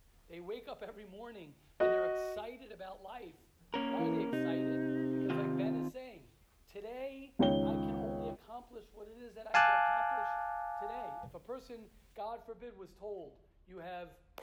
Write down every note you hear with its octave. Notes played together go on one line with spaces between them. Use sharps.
F#4 D#5
A#3 C#4 A#4
E3
C3 D#4
D#3 C4 F4
C#2 D#3 C#5 G5 G7
F5 G#5 A5 D6 F#6